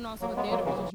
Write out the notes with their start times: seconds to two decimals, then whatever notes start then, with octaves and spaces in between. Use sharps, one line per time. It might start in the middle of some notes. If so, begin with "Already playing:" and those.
0.21 F#3 A#3
0.36 G#3 B3
0.50 F#3 A#3
0.65 C#3 E3